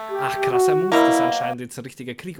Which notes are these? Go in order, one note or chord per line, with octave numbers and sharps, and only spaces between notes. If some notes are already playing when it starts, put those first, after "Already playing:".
Already playing: A3
G4
F#4
B2 F#3 A#3 E4